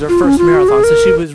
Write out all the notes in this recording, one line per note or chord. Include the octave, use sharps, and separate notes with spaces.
F4
C#4
F4
F#4
G#4
A#4